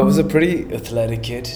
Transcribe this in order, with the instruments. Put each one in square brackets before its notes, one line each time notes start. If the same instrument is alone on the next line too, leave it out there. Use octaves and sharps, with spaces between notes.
[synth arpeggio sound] G3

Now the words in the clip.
was a pretty athletic kid,